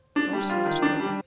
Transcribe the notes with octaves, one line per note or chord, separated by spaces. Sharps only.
D4
G3
F4
D#3
D4
G3